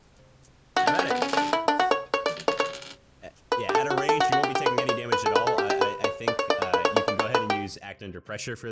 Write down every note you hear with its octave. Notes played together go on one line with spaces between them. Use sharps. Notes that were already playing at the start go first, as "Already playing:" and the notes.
F#4
D4
C#4
B3
C#4
C#4
D4
E4
D4
F#4
C#5
C#5
D5
C#5
C#5
B4
G4
A4
F#4
G4
A4
F#4
F#4
G4
G4
B4
C#5
C#5
B4
A4
B4
A4
G4
G4
B4
C#5
D5
C#5
D5
C#5
B4
C#5
C#5
D5
C#5
B4
G4